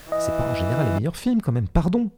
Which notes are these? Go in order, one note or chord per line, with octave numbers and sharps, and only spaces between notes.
E3 D#5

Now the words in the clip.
C'est pas en général les meilleurs films quand même, pardon.